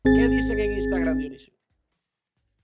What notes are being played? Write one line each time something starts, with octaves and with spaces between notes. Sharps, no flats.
G#1 C4 G#4 A6